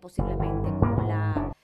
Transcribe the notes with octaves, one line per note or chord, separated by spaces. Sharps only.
F#1
G1 E3
F#2 D#3
G2 A#3 B3
G#2
F#1 F#2 C#3 D4